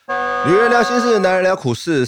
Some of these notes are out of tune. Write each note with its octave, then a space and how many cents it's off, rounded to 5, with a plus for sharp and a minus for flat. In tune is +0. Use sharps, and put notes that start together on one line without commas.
B3 +0 C#5 -30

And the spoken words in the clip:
女人聊心事，男人聊苦事。